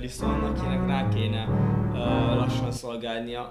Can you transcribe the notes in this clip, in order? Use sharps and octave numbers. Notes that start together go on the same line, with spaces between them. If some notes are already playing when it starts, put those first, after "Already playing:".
C2 D3 A3
B2 F#3
G#2
C#2 A2 D3 F#3 G#3
A#1 D#2 C3 D#3 C4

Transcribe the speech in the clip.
Lisson, akinek rá kéne lassan szolgálnia